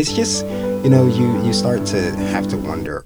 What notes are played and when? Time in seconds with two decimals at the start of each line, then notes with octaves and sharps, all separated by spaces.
0.07 G2 A4
0.34 D5
0.49 G3 B3
0.63 B4
0.84 B4
0.91 G2 A4
1.18 A4
1.33 G3 B3
1.47 G4
1.75 G2 E4
2.17 G3 B3 D4
2.58 G2 B3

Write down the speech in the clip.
it's just you know you you start to have to wonder